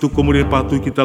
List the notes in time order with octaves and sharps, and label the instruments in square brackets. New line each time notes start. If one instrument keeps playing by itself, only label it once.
[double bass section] D2 D3 [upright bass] G2
[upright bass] F#2
G2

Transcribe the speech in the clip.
itu kemudian patut kita